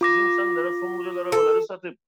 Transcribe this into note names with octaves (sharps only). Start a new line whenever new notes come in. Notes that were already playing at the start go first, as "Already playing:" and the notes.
F4 D6 A#6
A4